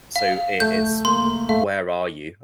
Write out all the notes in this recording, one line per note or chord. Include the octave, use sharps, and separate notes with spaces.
F5
A3 G6
A#3 C6
A3 F5